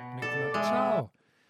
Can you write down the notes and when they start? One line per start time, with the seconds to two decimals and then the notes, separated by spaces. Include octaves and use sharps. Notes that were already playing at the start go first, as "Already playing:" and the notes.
Already playing: B2
0.22 A4 D5
0.54 G#3 E5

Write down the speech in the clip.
Und dann gibt's immer Ciao,